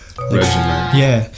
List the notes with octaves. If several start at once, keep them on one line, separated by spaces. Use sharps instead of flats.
B2 C#5
F3 F#5 G#5 A5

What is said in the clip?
like Regiment. yeah